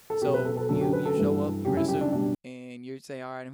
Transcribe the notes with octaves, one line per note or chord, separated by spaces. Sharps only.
A4
B2 F#3 G4
B4
A4
A4
F#2 D3 F#3 A4
G4
B4
A4
G2 E3 G3
F#2 C#3 G3 G4
E4
G4
D4
B2 G3 D4